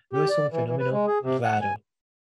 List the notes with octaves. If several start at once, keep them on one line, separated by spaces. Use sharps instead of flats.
G4
D5
E3
E3
B4
G#3
G#4
C3
F#5
G#5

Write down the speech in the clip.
No es un fenómeno raro,